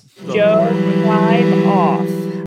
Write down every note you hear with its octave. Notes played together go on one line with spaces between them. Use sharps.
E3 F#3 G3